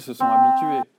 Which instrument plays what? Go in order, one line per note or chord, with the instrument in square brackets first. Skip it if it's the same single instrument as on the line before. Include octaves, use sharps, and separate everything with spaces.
[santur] C4